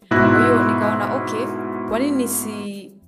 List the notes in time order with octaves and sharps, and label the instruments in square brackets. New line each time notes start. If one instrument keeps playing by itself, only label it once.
[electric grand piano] G#2 B2 E4 E6 F#6 A#6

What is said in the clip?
Kwa hiyo nikaona okay kwa nini nisi